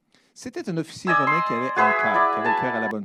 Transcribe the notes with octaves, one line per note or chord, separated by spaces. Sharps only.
D5 D#5 G#5 E6
C6
F#4 G#4 B4 E5
E4 D5
G#5 A5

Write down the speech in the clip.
C'était un officier romain qui avait un cœur, qui avait le cœur à la bonne